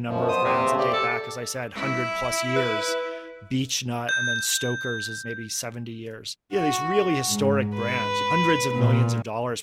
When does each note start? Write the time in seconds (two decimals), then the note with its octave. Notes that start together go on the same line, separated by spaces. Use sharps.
0.09 F#2 B2 F3
0.28 B3 C5 D#6
0.44 E2 C3 C4
0.66 C#3 A3
0.78 G4 D5
0.93 A4
1.75 E4
2.56 B4
4.09 G6
6.53 F#4
7.28 G#2
7.76 B4
8.74 A#2